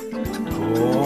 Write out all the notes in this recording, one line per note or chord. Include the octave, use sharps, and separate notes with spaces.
A3 B3 D4
G4
E3 B3 D4
E4
A3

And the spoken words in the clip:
โธ่